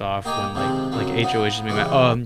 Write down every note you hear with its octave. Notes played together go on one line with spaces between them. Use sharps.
A#3 G4 D#5 G5 G#5 A#5
C3 D#3 F3 G#3 C4 G4
F#2 C#3 F#3 C4
F3 B3 D#4 F4
C#3 E3 G3 G#3 B3 C#4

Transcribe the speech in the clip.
off when like like HOAs just being like, um,